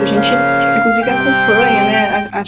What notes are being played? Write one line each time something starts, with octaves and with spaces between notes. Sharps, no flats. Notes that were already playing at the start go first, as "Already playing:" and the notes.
Already playing: C#3 F3 A#3 C#4
F5
C3 G3 C4 G5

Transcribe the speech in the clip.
A gente, inclusive, acompanha, né,